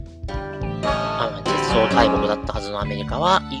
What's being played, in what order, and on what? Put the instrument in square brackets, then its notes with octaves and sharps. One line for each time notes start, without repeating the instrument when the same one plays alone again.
[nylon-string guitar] D3 F4 [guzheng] G3
[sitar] A2 C#4 C#5 [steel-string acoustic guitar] D#5
[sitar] D3 [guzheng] C4 E4 [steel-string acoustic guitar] F#4 G4
[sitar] A#2 C#3 [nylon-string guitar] F#3 G3
[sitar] G#2 [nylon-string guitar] F#3 G#4 [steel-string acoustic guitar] G#3 C#4 D5